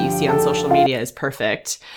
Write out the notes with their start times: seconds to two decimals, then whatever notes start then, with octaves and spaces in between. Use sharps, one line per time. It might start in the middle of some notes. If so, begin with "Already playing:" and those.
Already playing: G2 D3 F3 G4 G5
0.28 A4 A5
0.70 F4 F5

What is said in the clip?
you see on social media is perfect.